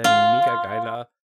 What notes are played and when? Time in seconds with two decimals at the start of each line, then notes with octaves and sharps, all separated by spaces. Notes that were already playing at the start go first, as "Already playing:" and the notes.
0.04 F4